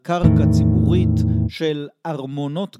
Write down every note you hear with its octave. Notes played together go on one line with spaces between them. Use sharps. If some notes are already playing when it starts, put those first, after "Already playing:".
E2 A2 D#3